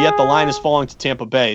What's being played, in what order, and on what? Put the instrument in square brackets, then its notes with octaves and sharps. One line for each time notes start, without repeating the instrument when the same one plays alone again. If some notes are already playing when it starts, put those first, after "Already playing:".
Already playing: [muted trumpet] G#4